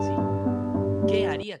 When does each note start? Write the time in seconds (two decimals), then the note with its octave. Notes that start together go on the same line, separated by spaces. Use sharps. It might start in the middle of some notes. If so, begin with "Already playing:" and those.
Already playing: G2 A5
0.17 G2
0.45 B3
0.74 G2
1.02 G3